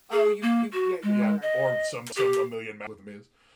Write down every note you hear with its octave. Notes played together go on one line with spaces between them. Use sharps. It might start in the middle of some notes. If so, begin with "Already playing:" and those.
G#4
A#3
F#4
G#3
D#5
G4